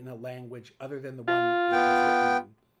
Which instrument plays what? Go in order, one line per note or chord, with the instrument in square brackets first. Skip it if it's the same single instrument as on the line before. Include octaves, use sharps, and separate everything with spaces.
[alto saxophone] F4
[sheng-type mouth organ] B3 G5